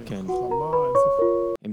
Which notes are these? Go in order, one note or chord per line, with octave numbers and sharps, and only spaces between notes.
F4 F#4 B4 F#5
A#4 A#5
B4 B5
C#5 C#6
F4 A#4 C#5